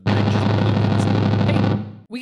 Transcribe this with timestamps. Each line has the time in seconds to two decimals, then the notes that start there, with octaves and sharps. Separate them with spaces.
0.07 C2 G#2